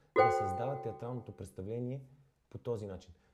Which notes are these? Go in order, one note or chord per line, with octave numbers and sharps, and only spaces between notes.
F#4 A4 C5 G5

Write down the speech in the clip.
да създава театралното представление по този начин.